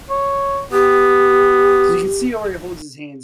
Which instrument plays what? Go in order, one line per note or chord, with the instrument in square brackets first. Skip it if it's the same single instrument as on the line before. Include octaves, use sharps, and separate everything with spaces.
[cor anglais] C#5
[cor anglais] B3 [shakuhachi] G4